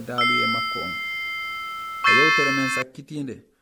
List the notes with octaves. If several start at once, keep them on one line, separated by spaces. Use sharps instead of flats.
E6 C7
C#6 E6 G6 A6 C7 D#7